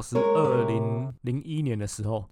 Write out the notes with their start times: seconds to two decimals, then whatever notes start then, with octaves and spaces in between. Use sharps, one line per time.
0.15 G#3 A#4 C#5
0.44 C3